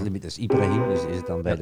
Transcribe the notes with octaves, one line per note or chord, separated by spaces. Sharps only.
C3
B3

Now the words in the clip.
Islamit- dat is Ibrahim, is, is het dan bij Ja.